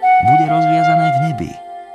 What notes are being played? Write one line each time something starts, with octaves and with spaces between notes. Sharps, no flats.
F#5
F#5
F5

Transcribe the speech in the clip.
bude rozviazané v nebi.